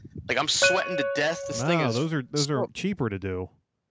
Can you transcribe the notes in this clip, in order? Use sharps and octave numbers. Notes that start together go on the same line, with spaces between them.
C#5 F#6 D#7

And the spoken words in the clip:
Like, I'm sweating to death. This thing No, is. those are those are cheaper to do.